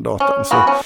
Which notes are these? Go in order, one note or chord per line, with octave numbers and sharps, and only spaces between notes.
C#4
E3 A#3 B3 F#4
C#4